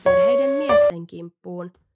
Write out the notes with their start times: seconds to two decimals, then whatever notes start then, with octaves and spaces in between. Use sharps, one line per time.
0.06 C#5
0.69 D5